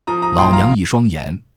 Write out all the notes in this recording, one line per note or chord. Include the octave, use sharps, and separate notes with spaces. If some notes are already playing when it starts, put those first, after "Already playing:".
F3 A#5 D#6
A#5 D#6
A#1 G5 C6
F5 A#5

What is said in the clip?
老娘一双眼